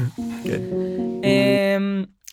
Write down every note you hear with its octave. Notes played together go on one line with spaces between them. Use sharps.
A#3
F#3
F#3
A#3
C3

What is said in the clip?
כן. אמ,